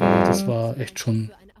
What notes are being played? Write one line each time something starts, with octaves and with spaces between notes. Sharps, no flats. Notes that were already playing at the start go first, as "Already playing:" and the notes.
Already playing: F2 G3